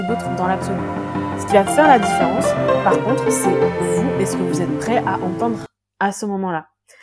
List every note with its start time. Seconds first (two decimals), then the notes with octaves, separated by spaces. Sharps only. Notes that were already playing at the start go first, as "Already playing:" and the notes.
Already playing: F5
0.08 F2
0.26 C3
0.43 F2
0.61 F1
0.78 G2
0.96 G2
1.15 G2
1.32 G2
1.50 F1 G5
1.67 E3 F5
1.85 F1 G5
2.03 F1 F5
2.20 C4 E5
2.38 C2
2.44 D5
2.57 C3
2.68 C5
2.74 C3
2.91 D3 A#4
3.09 D3 C5
3.26 C4 A4
3.44 C4 G4
3.62 F2 A4
3.80 F3
3.97 F2
4.15 C3
4.32 C4
4.51 D3
4.68 D3
4.86 A3
5.04 A2
5.21 E3
5.40 E3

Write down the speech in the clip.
d'autres dans l'absolu. Ce qui va faire la différence, par contre, c'est vous, est-ce que vous êtes prêt à entendre à ce moment-là